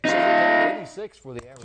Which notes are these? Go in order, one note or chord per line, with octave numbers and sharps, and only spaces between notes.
D#4 F4